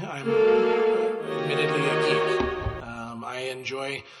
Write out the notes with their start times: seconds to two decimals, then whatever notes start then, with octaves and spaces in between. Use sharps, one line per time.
0.23 G#3 A#3 F#4 A4 F5
1.18 D#3 A#3 F#4 G4 C#5 D#5